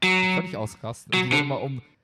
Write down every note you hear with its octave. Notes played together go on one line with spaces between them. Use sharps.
F#3
F#3
D3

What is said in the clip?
die völlig ausrasten und die dann immer um,